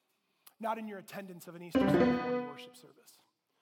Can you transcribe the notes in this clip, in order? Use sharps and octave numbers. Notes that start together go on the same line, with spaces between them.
C4
G3
D3
F3
B3